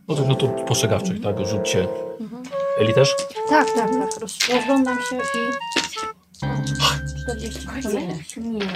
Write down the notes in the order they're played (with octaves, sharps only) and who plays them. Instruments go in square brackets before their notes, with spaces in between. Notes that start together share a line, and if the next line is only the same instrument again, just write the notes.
[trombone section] A2 C3 E3 A3 G4
D2 A2 A#4 C5
[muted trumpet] C#5
A4
[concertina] A5
B4
C#5
A#5
A4
[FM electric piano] C#2 D3 C4 G6